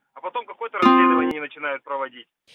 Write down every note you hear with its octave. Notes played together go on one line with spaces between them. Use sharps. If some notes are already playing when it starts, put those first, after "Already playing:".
C4 F4 C6 D#6